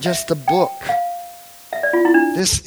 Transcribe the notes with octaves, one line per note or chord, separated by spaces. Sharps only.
E5
G5
F5
E5
D5
F4
E4
D4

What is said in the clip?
just a book. This